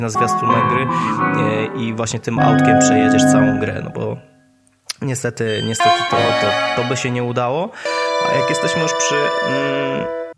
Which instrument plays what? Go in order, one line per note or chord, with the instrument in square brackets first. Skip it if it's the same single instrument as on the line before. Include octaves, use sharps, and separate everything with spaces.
[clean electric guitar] E2 G#3 F#4
D#2 G#2 B2 B3 C5
E3
A2 D3
D#3 F#3 A3 B3 C#4
G3
[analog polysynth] G1 D3 C4 D#5 F#5 G#6
[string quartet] G6
[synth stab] F4 [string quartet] G5 C#6
[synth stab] A#2 [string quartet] C#4 D#5 F#5
[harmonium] E4 B4 [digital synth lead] D5